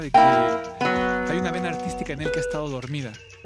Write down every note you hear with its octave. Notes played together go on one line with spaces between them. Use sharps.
A#3 E4 G5
F#3 B3
B4